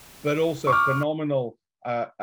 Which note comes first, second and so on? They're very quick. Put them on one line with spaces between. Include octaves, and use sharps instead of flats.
C#6 D6 F6